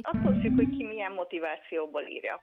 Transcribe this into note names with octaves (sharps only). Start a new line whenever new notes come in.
A3
G3
A3
C4
C#4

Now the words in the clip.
Attól függ, hogy ki milyen motivációból írja.